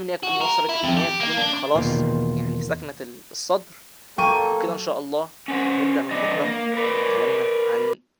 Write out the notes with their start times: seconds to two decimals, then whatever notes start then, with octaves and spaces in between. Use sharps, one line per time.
0.23 F#4
0.41 A#4
0.69 E4
0.84 F2
0.97 G4
1.20 A#3
1.37 D4
1.75 E2 B2 D#3 A#3 F4
4.18 F#3 A#3 A4 G5 C#6 D#7
5.48 C#4 D4 C5 F#5
6.11 E3 D4 B4 D#5
6.44 A#3
6.74 A#4 B4 D5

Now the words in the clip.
إن هي تكون وصلت إن هي تكون خلاص يعني سكنت الصدر. وبكده إن شاء الله نبدأ من بكرة كلامنا عن